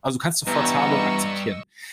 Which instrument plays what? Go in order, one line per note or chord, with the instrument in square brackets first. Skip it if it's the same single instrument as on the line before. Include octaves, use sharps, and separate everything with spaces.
[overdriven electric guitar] G2 [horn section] E3 G3 B3 [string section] D#5 C#6 E6 [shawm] A#5